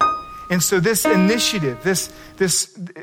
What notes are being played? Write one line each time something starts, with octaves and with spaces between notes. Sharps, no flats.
D#6
D#4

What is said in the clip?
And so, this initiative, this, this,